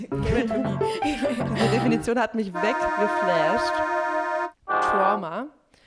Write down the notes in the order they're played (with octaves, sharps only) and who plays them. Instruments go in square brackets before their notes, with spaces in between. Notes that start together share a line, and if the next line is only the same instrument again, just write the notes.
[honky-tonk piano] C#3
A3
E5
F#1
A4
G5
D5
F#1
C2
D#3
[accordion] D#4 F4
[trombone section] F3 G#3 D4 D#4 F#4 G4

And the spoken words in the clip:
Give it to me. diese Definition hat mich weggeflasht. Trauma